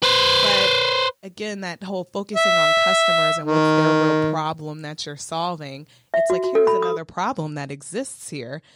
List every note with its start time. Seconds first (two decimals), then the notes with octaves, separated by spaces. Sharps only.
0.03 B4 C5
2.36 E5
3.44 D#3
6.14 E5
6.30 F#4
6.44 F#4
6.55 A4
6.67 B5
6.82 D#6